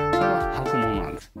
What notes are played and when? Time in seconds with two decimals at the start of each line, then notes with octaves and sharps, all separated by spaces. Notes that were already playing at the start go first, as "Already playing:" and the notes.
Already playing: D3 A4
0.13 F4
0.21 G4
0.66 A4